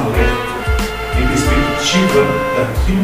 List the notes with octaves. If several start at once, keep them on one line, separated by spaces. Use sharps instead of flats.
B3 F#4
A4 F5
D5
C5